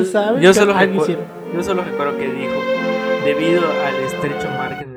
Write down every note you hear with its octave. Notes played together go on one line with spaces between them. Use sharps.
F#3 A#3 C#4 A4
D3 F3 G#3
G3 B3 D4 A#4
F#3 A#3 C#4
C5
F3 A3 C4
D3 G3 C4 C5
D3 F3 G#3
F#5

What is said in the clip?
yo- sabe? yo solo algo hicieron. Yo solo recuerdo que dijo, debido al estrecho margen